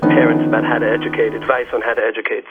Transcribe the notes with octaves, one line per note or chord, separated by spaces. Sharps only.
D3 D#3 F3 B3 C#4 D#4